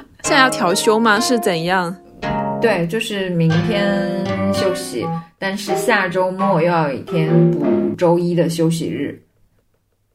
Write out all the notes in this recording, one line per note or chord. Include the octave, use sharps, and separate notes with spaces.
D#3 G#3 C#4 C5 E5 G5
A#4
F4 G5
C#3 F#3 G#3 A#3
E3 F3 B3 G5
G2 G3 D5
C4 F#4
E3
E4 G4 G#4 D#5 G5
E3 A4 D5 G5 B5 C#6
F#4 G4
F3 A#3 F4 A4 B4 C#5
G#3 B3 C#4 F4 F#4 D#5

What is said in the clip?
现在要调休吗？是怎样？对，就是明天休息，但是下周末又要一天补周一的休息日，